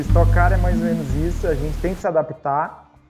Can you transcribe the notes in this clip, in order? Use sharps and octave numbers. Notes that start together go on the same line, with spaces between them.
G1 D#3
A3 A#3
D#1